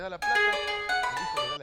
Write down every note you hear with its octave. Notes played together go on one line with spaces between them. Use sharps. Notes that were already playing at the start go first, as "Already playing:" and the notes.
G#5
G#4
D5
G#4
F#5
B5
A5
D5